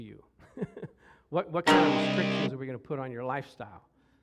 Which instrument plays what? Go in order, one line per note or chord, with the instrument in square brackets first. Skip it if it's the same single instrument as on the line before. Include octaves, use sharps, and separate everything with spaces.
[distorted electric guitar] C2 [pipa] D#3 G3 G#3 [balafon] D4 B4